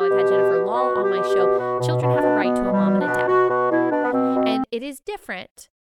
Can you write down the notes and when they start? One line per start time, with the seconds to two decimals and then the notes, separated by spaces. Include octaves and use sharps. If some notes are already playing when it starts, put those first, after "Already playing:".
Already playing: G4
0.09 B2
0.30 B2
0.51 B2
0.72 B2 F#4
0.94 B2
1.01 G4
1.15 B2
1.28 G4
1.36 B2
1.57 B2 F#4
1.79 B2
2.00 B2
2.13 D4
2.21 B2
2.42 B2 B3
2.63 B2
2.70 G3
2.84 B2
2.99 D4
3.06 B2
3.27 B2 F#4
3.48 B2 F#4
3.70 B2 E4
3.90 B2 D4
4.04 B3
4.11 B2 C4
4.33 B2